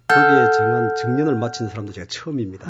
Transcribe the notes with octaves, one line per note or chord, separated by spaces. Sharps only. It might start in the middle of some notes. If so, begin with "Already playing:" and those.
A4 F#5 F6 G6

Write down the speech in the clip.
법에 정한 정년을 마친 사람도 제가 처음입니다.